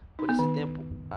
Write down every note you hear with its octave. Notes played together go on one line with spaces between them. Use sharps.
D#4
B3
D#3